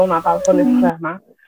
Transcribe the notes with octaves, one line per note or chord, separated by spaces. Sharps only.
D5
C#5
D4
B3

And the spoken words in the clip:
On n'en parle pas nécessairement.